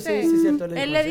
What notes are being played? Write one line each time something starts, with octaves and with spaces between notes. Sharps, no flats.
E4
D4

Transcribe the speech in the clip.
cierto, sí, sí, cierto, le él dijo, le sí.